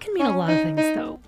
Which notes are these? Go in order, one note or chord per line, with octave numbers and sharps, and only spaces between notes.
C#4
D#4
D#4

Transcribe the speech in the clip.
can mean a lot of things, though,